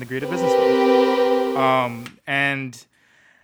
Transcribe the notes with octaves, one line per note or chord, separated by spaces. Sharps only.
C4 G4 A#4 B4